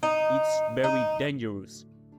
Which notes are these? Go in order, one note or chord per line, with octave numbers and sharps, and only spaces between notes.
D#4
D#4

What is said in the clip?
It's very dangerous.